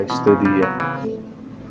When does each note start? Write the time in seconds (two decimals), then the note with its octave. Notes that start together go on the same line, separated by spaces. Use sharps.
0.10 B2 E3
0.27 F#2 C#3
0.45 C#3 G3
0.62 F#3 B3
0.80 C#3 E3